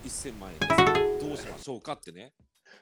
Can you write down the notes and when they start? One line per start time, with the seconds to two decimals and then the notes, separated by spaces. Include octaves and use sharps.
0.61 G#5
0.70 E4
0.78 F#4
0.86 A4
0.95 G#4